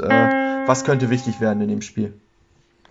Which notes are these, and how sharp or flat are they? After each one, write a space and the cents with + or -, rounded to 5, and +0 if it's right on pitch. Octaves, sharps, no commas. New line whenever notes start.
C4 +40